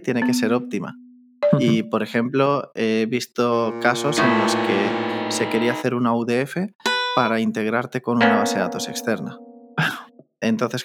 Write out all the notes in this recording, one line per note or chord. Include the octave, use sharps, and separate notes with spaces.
B3
D5
A#2
A2 D#4 B4
B4
A#3 B3 C#4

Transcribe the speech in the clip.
tiene que ser óptima. Y, por ejemplo, he visto casos en los que se quería hacer una UDF para integrarte con una base de datos externa. Entonces,